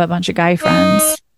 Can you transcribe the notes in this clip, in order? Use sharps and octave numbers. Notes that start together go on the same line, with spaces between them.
D#4